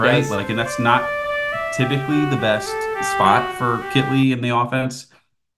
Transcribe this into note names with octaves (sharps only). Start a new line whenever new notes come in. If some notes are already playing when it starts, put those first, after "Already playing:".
Already playing: A4
C5
D5
D5
E5
G4
F#4
G4
A4
G4
F#4
F#4
G4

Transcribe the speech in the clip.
does. Like, and that's not typically the best spot for Kittley in the offense.